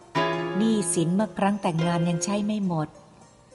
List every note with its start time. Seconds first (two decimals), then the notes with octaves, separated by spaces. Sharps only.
0.15 E3 C#4 F4 G#4 C#5
1.79 F4 C5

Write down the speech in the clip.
หนี้สินเมื่อครั้งแต่งงานยังใช้ไม่หมด